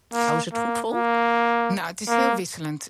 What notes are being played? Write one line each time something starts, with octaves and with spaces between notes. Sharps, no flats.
A#3
A#3
A#3
A#3